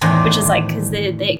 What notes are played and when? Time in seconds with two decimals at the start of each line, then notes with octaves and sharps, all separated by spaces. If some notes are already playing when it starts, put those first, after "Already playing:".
0.01 E2 A2 D#3 D4 C5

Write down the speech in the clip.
which is like because they they